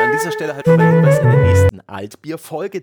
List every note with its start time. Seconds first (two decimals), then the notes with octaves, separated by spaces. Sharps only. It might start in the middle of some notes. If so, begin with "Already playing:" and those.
Already playing: A4
0.66 E3 B4
0.79 A4
0.91 B4
1.04 D3 C#5
1.14 D5
1.24 B2 A4
1.33 C#3 B4
1.43 F#2